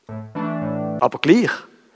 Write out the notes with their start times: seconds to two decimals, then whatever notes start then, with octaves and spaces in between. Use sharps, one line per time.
0.09 A2
0.35 E3 A3 D4
0.62 A2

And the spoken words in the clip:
Aber gleich,